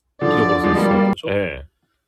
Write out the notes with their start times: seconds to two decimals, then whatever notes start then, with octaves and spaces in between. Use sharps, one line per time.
0.21 D3 F3 D5
0.63 F3 G#3 D5
0.77 G3 A#3
0.91 G3 A#3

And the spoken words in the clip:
木所選手そうだったでしょ、え